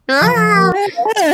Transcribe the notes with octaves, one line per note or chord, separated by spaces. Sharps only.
F3
A#3